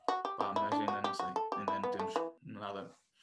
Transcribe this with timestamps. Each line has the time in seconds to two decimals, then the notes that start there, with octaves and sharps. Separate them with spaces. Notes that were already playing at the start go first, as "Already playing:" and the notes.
0.08 F#4
0.25 G4
0.41 G4
0.56 E4
0.72 D4
0.88 F#4
1.04 G4
1.19 F#4
1.36 A4
1.52 G4
1.68 E4
1.83 B3
1.99 A3
2.16 E3